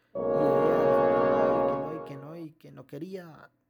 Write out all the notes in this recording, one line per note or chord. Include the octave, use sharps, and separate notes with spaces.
B1 C#3 G#3 A#3 C#5